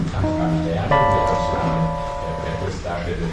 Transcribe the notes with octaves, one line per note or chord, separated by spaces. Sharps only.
D#4
C#5 D5 F5 A5 B5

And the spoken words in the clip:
kann man lernen, wir haben es im der Kurzdarsteller